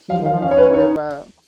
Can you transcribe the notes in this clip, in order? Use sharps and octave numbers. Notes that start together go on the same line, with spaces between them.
F3 F5
D#3
F5
F3
C#4 F5
C#5
C#4 B4
D#4 C#5